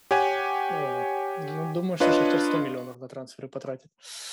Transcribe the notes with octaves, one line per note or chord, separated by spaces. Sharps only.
G4 C#5 F#5 G#5
D4 F4 B4 C#5 D#5